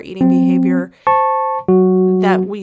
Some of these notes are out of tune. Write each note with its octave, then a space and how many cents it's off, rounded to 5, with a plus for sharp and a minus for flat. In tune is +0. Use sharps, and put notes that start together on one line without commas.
F#3 -45 C4 +0
C5 +0 A5 +0 C#6 -15
F#3 +15 F#4 +0